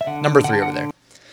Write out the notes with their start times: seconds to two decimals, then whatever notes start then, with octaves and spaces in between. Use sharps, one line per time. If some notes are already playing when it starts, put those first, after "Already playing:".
0.01 E5
0.07 D3 F#5
0.44 D3 F#5
0.53 A5
0.62 F#5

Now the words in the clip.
Number three over there.